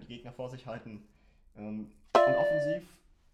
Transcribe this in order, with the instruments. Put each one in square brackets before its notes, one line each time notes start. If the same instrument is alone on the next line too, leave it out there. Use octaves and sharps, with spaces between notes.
[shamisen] F4 E5 [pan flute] D5